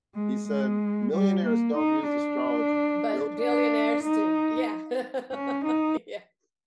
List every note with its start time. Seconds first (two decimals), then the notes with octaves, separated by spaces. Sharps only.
0.15 G#3
0.48 G#3
1.12 G3
1.45 A#3
1.77 D#4
2.10 D4
3.39 D4
4.04 D#4
5.33 C#4
5.65 D#4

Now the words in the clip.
He said, "Millionaires don't use astrology, but billionaires do." Yeah, yeah.